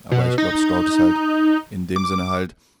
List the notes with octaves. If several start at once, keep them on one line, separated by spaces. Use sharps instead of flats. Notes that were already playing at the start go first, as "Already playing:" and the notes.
B2
D#4
D6